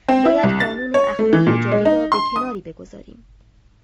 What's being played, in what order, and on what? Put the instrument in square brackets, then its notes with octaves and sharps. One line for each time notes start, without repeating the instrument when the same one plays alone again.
[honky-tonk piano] C4
E4
C2
A6
C#5
A3
E3
A#2
G#3
D#4
C6
D#6